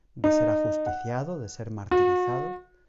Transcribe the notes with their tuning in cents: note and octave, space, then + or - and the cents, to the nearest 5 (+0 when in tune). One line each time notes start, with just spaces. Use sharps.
D#4 -20
F#5 +0
F#4 -40